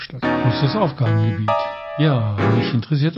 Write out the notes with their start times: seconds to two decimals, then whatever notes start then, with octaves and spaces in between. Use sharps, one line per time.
0.22 E2 B2 C#4 D#4 A6
1.06 E3
1.48 D5 E5 G#5 A#5 D6 D#6
2.38 A#2 C#3 E3 G3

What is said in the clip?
statt. Großes Aufgabengebiet. Ja, mich interessiert